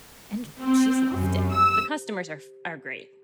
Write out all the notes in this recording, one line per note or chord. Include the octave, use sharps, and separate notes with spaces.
C4
F#2
E6